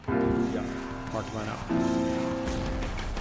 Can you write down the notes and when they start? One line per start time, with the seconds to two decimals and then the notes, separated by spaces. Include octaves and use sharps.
0.08 C2 A#2 G3 A#3 F4
1.68 A#2 F3 C4 E4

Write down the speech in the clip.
Booyah. Mark Divine out.